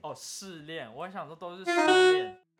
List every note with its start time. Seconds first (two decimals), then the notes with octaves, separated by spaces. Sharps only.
1.67 F4
1.78 D#4
1.88 F#4